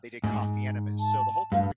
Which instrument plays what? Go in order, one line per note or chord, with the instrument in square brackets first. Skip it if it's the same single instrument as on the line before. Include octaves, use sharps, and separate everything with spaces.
[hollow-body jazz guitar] G#2
[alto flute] A5
[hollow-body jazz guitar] G2 [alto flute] F5